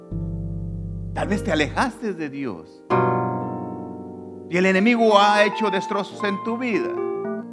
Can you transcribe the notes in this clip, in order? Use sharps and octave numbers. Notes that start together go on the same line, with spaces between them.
G1 E3
G2 B2 F#3 F4
B5
A5
C6
F4
G4
A3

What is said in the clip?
Tal vez te alejaste de Dios y el enemigo ha hecho destrozos en tu vida,